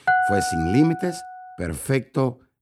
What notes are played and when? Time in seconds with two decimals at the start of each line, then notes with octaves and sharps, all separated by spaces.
0.07 F#5 F#6